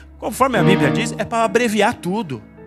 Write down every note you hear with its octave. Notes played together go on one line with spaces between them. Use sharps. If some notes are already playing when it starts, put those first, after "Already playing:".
D#3 A#3 D4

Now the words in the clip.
conforme a Bíblia diz, é para abreviar tudo.